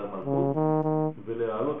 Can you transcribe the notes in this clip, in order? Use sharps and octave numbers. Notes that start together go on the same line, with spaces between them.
C#3
D#3
D#3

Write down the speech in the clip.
המלכות ולהעלות